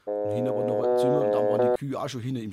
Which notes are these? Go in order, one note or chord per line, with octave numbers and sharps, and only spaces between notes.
G#2
B2
G#2
B2